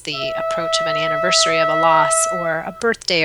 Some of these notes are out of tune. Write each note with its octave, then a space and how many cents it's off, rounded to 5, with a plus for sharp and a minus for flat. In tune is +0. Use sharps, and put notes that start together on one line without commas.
E5 -15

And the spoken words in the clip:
the approach of an anniversary of a loss or a birthday